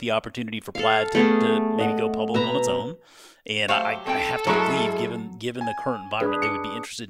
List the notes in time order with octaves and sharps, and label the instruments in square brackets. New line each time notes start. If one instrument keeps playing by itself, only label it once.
[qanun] A4 F5
[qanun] A3 C#4 G#4 [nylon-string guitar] B3
[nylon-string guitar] D#5 F#5
[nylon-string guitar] B2 B4 [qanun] E5 A#5
[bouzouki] F#3 G4 [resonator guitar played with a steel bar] A3 C5 F5
[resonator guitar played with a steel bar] C4 G5 [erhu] A4
[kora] F#3 F#4 [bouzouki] G#3 E5 [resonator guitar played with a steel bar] C#4 E4 A#4
[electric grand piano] G#5
[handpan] D4 G#4 B4
[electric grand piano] C#7